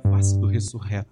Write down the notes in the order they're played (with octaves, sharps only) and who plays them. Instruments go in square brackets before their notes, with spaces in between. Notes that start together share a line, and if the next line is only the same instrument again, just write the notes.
[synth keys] G2